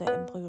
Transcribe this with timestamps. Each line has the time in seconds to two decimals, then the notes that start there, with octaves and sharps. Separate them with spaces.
0.07 B3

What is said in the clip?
der Embryo